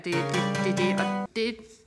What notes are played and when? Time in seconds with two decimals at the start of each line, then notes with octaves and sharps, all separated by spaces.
0.12 C#3 A#4
0.34 G3 D5
0.55 G3
0.77 G3
0.98 B3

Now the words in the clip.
Det er det, det, det. Og det,